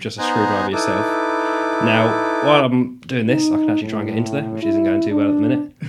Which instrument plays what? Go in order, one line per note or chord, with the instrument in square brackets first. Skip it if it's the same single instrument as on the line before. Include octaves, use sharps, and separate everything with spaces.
[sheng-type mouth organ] B3 D#4 C5 G#5 A#5 F#6
D#4 E4 A4 B4 D6
[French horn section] D#4
A2
E4
D4